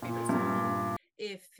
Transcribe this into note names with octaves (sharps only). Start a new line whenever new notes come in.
A#2
G2